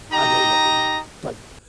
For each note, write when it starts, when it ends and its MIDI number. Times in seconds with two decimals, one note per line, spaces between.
0.11 1.00 63
0.11 1.00 67
0.11 1.00 75
0.11 1.00 82